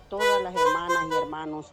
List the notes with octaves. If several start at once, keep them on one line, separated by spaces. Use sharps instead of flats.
B4
B4
C5
C5
B4